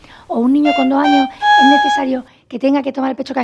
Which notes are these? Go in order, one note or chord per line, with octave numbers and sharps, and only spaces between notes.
F5
G5
G#5